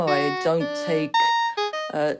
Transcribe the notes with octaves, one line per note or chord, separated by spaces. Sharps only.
F#4
D4
A#5
G#4
D#5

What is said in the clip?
or I don't take uh,